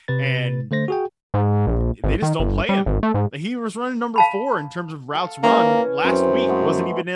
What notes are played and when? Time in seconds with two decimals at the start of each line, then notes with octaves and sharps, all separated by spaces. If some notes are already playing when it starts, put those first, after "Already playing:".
0.08 C3 B4 A6
0.71 D3 A3 C5 A#6
0.88 F#4 G#4 G5
1.34 G#2
1.67 A#1
2.04 G#1
2.22 D#3
2.39 G1
2.69 G3
2.86 G#1
3.03 A3
3.14 G#2
4.16 F5 A5 B5
5.14 A4 F5 A5
5.43 E3 A#3 C#4 G#4
6.04 F#2 C4 E4
6.47 G#3 A3 B3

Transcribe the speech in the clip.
and they just don't play him. He was running number four in terms of routes run last week, wasn't even in